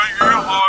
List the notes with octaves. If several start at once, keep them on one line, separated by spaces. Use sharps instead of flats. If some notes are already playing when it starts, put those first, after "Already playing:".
E6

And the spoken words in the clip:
与海